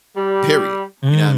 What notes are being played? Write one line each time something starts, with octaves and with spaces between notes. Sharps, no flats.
G3